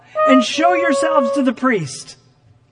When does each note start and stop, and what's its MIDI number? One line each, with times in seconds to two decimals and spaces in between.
0.16 0.43 75
0.56 1.43 73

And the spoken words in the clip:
and show yourselves to the priest.